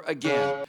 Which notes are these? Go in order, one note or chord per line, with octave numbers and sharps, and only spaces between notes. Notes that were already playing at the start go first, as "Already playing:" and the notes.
C#3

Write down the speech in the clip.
again.